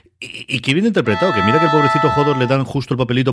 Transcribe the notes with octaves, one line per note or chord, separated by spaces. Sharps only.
E5 A5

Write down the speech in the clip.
y, qué bien interpretado, que mira que el pobrecito Hodor le dan justo el papelito